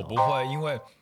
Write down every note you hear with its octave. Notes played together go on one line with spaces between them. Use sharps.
C5 D#5 G5 A#5 C6 D6